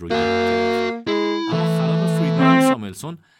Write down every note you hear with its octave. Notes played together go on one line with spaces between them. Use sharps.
A#3 F#4 G#5
G#3 E4
E3 A3
C4